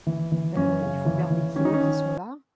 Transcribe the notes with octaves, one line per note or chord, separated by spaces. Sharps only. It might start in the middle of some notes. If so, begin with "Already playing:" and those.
E3
E3
F#2 C#4
C#3
E3
E3
D#3 C#4
D#4
C#4
D#3